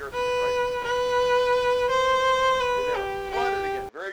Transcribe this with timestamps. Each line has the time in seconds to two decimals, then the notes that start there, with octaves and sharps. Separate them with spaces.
0.13 B4
0.84 B4
1.90 C5
2.60 B4
2.95 G4
3.31 G4